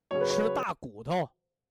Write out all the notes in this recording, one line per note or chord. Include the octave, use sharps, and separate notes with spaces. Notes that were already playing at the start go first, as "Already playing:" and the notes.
C#3 F#3 C#5
B4
C#5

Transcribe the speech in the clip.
吃大骨头，